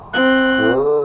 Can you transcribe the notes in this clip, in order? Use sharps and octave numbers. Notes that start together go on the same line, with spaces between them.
C4 F#6